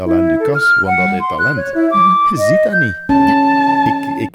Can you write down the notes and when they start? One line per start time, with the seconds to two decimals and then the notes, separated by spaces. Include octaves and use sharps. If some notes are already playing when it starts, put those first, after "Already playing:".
0.05 E4
0.40 A4
0.55 F6
0.87 F#5
1.20 C6
1.39 F#6
1.57 C#5
1.74 E4
1.91 D6
2.38 D#5
2.72 G6
3.09 C#4 A5